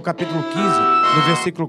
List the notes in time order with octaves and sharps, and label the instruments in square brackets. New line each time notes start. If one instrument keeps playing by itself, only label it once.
[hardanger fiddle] E4
[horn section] B3 F#4 G4 [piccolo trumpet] E6
[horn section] E3 G#3 A#3 [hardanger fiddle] F#4 C6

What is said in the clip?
capítulo 15, no versículo